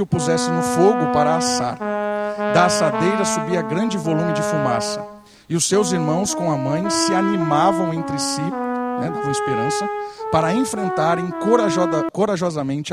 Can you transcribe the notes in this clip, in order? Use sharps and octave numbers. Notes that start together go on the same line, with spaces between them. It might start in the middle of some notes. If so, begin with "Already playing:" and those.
B3
G#3
G#3
A3
A3
G#3
B3
D#4
E4
E4
C#4
B3
G#4
A4
F#4
E4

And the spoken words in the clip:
o pusesse no fogo para assar. Da assadeira subia grande volume de fumaça, e os seus irmãos com a mãe se animavam entre si né, davam esperança, para enfrentarem corajosa, corajosamente